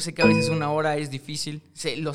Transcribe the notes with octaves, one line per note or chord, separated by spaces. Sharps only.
A2 B4 D#7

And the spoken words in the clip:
sé que a veces una hora es difícil, lo